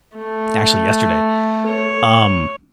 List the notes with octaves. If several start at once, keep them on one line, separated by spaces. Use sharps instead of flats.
A3
C#5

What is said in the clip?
actually yesterday. Um